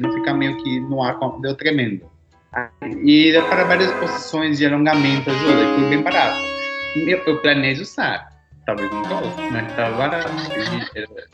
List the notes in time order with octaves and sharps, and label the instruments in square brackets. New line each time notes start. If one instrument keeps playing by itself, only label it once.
[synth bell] E4
[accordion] G#3 B3 C4 E4 B4 C5
[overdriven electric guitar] C#2 A#4
G#3
[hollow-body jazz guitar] C#4 D#4 F5
[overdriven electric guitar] C#5
[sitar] C5
D#4
F2
F3
D#4
G3
C#4
G3
B4
D3
C#5
E3